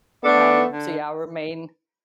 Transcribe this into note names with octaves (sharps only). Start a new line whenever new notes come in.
A3 B3 D4 A4 D5
D3